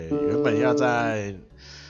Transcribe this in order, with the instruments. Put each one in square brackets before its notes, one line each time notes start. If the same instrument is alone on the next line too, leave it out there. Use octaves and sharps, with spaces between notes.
[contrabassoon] D3